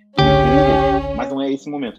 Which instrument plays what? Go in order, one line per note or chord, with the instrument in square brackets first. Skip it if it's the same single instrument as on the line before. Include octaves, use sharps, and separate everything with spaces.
[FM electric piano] G#1 C#2 D3 [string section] C#4 [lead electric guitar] G4